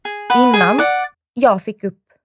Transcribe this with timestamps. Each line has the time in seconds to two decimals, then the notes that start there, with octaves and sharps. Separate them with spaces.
0.05 G#4
0.30 B4 F#5 B5
0.54 G#4
0.78 D5 F#5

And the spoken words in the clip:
innan jag fick upp